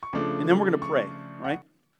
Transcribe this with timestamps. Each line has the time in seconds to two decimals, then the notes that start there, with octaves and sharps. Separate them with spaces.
0.03 C#6
0.13 C#3 F3 A3 D4 D6
0.82 C#6
1.44 F#5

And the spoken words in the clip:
And then we're going to pray, all right?